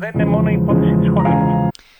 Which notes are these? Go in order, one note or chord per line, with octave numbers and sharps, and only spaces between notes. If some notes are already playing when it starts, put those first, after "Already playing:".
E2 C#3 F3 G#3
E2 C#3 F3 G#3
A#5
E2 C#3 F3 G#3 F5 G#5